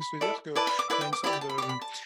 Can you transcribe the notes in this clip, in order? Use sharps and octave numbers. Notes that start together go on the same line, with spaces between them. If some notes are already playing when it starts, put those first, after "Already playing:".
Already playing: B5
E4 A4 D5
E4 B4 D5 A5
B5
D6
E4 B4 D5 B5
G5
D6
E4 G4 D5 B5
G5
A5
B5
G4 D5 D6
B5
A5